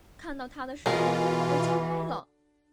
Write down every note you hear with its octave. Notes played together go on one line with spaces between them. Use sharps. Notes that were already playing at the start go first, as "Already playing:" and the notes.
B2 E3 G#3 F4 A#4